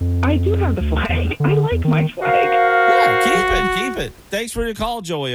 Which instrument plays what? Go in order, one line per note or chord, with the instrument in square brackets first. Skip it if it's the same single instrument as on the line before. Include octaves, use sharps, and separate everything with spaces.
[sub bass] F2
D2
E2
D3
E2
D#3
[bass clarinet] F#4 [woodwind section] A#4 C5 F5